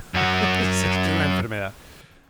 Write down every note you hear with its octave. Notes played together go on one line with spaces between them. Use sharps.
F#2 F#4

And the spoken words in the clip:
es que es una enfermedad.